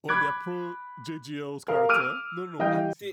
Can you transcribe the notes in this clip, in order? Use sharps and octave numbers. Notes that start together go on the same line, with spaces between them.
B5 D6 F#6 G#6 D7
A#4 F5 D#6
D6 E6 F6 D7 D#7
E3 G3 D#5 F5 G5 G6